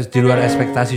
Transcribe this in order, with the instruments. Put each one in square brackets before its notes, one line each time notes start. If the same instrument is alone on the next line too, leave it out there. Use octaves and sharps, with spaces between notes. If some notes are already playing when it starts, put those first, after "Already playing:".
[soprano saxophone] B3
B3
[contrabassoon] C#3 [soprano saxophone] A#3